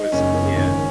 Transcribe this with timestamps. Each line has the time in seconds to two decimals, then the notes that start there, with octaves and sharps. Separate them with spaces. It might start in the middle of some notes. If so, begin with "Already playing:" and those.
Already playing: D#4
0.12 F#1 C#4
0.34 F#2
0.56 G#1 C#4